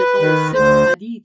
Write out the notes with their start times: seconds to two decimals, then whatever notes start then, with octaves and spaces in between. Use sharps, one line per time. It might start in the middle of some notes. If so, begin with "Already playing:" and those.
Already playing: B4
0.20 D#3
0.54 D2 C5